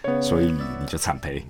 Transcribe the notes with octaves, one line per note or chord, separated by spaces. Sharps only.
C#3 B3 C#5
D5 E5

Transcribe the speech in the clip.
所以你就惨赔。